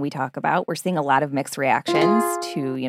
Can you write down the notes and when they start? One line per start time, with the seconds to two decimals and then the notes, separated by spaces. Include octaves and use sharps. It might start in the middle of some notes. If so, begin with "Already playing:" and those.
1.88 F4
1.95 G#4
2.01 F4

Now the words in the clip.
we talk about, we're seeing a lot of mixed reactions to, you